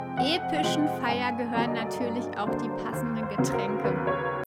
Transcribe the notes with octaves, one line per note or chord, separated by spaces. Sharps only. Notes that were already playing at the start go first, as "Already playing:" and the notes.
Already playing: F2 C3 F3 G#3 G5 G#5
F2 F#5
F#5
C3 F3 G#3 G5
G2 G#5
D3 F#3 A#3 D4 D5
D#5
D5
G2
D3 F#3 A#3 D4 C5
D#2 C5
C5
C#3 F#3 B3
A#4
D#2 B4
C#5